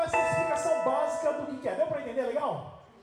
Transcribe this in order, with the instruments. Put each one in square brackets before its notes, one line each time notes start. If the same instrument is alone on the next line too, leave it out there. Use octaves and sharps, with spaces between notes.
[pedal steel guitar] B4 E5 A5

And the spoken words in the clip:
essa é a explicação básica do que é. Deu para entender legal?